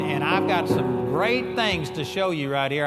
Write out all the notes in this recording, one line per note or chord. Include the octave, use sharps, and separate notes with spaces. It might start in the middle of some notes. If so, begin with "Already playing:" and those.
Already playing: G#2 D#3 F#3
G#2 D#3 F#3 C#4
E2 B2 G3